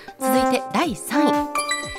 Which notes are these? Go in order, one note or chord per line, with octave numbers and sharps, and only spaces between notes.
C4
D4